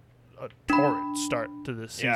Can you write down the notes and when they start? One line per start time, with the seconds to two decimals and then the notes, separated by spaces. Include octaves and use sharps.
0.70 D4 B5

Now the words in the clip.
a torrid start to this Yeah.